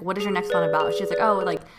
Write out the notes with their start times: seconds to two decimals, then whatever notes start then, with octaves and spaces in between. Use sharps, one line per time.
0.20 G#4
0.50 B4 D5
0.80 G#4
1.11 B4 D5
1.41 G#4